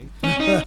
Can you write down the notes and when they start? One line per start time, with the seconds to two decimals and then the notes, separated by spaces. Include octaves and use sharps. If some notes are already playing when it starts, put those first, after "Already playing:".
0.24 C#4
0.40 D#4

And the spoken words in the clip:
¿eh?